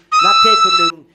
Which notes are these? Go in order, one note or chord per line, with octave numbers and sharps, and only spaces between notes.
D#6
E6